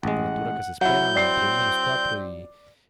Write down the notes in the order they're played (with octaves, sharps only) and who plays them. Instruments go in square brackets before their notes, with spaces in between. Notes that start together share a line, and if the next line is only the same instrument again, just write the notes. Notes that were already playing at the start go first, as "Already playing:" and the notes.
[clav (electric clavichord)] A1 G#3 [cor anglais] F#5
[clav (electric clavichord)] F#3 E4 [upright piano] F#5 [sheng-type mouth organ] G6
[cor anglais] C4 [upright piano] D5 C7